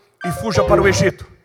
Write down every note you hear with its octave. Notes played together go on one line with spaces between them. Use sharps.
F5 D6 G6
C#5
G#4 C5 F#5 A#5
D2 D#3 F4 D#5
G#2 B2 G3 C#5 C#6
D5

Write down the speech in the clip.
e fuja para o Egito.